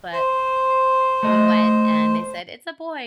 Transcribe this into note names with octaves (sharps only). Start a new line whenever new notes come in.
C5
A3 D#5